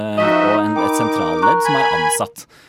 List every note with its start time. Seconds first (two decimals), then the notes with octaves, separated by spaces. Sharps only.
0.17 F3 D#4 F#4 D#5 E5
0.76 A#4 G5 B5 D6
1.42 A#5 C#6 F#6
1.65 G#5 B5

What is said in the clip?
og en, et sentralledd som er ansatt.